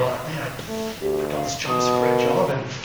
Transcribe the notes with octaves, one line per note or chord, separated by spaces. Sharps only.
A3
D2 G4
F5
B2 D#6
A#4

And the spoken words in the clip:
Well, man, I, I got this job, it's a great job. And,